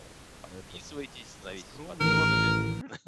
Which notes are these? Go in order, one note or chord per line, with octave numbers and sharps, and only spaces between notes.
A1 D#3 E3 A#4